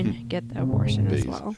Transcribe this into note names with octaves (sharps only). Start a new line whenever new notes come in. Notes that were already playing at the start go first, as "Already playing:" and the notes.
Already playing: A#2
C3
G#2
G#2